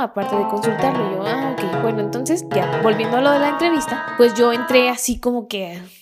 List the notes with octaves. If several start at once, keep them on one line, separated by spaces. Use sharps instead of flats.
C4
A3
D#3
F#3
E3
D#3
E3
E3
C#3
C#3
E3
D#3
D#3
E3
E3
E4
D#4
C#4
D#4
D#4
D#4 E4
D#4
D#4
D#4
E4
C#4